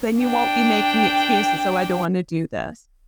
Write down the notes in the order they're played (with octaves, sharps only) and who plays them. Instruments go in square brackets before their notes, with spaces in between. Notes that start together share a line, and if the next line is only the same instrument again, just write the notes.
[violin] D4 G5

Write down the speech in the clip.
Then you won't be making excuses. Oh, I don't want to do this.